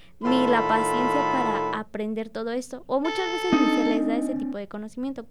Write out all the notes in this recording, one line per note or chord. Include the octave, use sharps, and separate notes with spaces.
A2 D#3 F4 A4 B5
A4
C4 D4 D#4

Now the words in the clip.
ni la paciencia para aprender todo esto. O muchas veces ni se les da ese tipo de conocimiento.